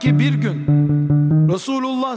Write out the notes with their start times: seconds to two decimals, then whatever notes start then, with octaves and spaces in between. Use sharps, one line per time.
0.06 D3
0.68 D3
0.89 D3
1.10 D3
1.31 D#3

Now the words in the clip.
ki bir gün Resulullah